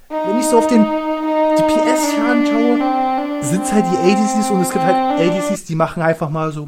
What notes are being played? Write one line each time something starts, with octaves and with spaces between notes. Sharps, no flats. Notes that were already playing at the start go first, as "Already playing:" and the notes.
D#4
D#4
D4
C4
D4
C4
C4
D4